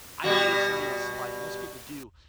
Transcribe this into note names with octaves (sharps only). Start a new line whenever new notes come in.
B2 G3 F#4